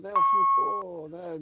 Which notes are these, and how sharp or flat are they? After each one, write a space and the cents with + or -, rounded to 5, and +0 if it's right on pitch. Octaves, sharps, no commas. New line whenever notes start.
C#6 -20